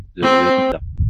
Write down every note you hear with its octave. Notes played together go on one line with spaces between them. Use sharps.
C4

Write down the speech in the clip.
de Edita.